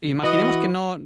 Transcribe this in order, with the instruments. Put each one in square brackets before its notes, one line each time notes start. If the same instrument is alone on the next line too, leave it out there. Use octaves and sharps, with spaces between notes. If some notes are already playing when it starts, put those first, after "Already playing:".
[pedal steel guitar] E3 F#4 B4 [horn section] D#5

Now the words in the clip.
imaginemos que no,